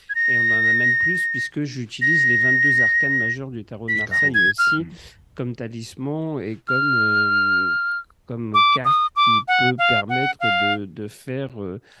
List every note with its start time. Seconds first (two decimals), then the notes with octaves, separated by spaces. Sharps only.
0.09 G#6
0.15 A#6
2.02 A#6
3.88 B6
4.11 A#6
4.34 G#6
4.58 F6
6.68 F6
8.54 D6
8.85 D#6
9.16 D6
9.48 F#5
9.78 F5
10.09 F#5
10.40 F5